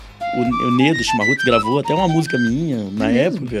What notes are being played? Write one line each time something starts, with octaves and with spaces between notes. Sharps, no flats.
F5
D6
G#5
A#6
A5
B6
G6
E6
B5
A#5
G5
G6